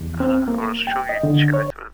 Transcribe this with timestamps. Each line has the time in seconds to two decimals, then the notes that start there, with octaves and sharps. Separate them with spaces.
0.01 E2
0.20 C4
0.48 A#3
0.87 G5
1.09 D#5
1.23 D3
1.54 C#5